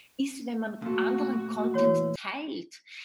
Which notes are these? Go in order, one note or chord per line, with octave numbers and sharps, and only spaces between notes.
A#2 A3 F#4
E3 F#4 C#5